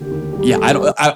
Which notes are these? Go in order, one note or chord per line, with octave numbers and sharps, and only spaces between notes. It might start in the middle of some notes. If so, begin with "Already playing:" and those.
Already playing: D3 A#3 G4
D#2
G3 G4
A4
A#3
G4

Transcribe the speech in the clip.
yeah, I don't. I,